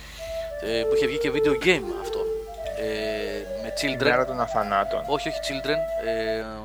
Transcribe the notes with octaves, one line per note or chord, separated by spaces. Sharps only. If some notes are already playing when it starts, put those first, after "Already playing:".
E5
D5
A4
A#4
A4
G4
F4
G4
A#4
A4
F5
E5
D5
E5
A#4
D5
C#5
E5
D5
E5
D5
E5
F5
E5
G5
F5
E5
F5
E5
D5
E5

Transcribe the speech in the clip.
ε, που είχε βγει και video game αυτό. Ε, με Η μέρα children. των αθανάτων. Όχι, όχι children. Ε,